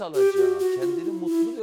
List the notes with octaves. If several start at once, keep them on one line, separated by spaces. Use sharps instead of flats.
G4
F#4
F#4
F4
E4
E4